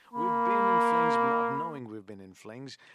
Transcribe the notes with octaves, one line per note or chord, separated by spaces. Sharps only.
A#3 B5